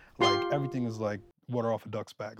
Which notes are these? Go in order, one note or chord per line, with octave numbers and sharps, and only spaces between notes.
F4 G4 C6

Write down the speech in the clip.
like everything is like water off a duck's back.